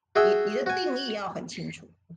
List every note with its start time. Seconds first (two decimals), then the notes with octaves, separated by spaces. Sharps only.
0.16 F#4 G#4 E5 G5
0.66 F#4 G#5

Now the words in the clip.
你你的定义要很清楚，